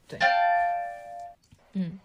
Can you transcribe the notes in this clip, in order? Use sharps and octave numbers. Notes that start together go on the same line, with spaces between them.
D5 F5 G5 A5